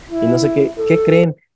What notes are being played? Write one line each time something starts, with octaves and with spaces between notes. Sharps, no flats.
E4
A4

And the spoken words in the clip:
y no sé qué, ¿qué creen?